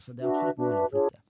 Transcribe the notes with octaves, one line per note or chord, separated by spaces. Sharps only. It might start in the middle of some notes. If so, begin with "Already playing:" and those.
D4 F#4 B4 E5
D4 F#4 B4 E5
D4 F4 G#4 C#5